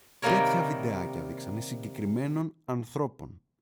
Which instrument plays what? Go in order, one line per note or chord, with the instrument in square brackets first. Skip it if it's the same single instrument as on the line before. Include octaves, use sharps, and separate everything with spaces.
[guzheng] C3 D#3 G3 A#3 A#4 C#5